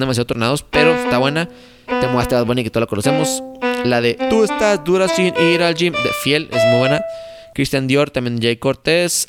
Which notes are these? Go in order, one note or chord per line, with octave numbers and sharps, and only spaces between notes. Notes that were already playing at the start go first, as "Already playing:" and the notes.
B3
B3
C4
B3
C4
D4
E4
B4
D5
E5